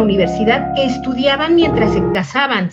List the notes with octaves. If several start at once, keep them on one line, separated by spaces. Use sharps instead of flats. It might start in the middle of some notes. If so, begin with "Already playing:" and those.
Already playing: C#2 C#3 F3 D#5
F#5
F5
C2 A#2 F3 G#4
A#4
G#4
A#4